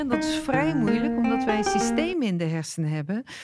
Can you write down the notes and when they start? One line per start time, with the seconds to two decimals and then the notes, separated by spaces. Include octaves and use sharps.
0.13 D#4
0.53 D#3
0.87 A#3
1.24 C4
1.49 G#4
1.66 G4
1.81 A#3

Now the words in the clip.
En dat is vrij moeilijk, omdat wij systemen in de hersenen hebben.